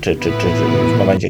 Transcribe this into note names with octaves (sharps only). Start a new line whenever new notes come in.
A2 E3 B3 E4 B4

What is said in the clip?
czy, czy, czy, czy w momencie,